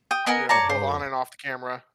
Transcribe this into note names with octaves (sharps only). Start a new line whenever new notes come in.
G5 D#6
B3 A#4 D#5 G#5
C#5 D5 A5 A#5
C5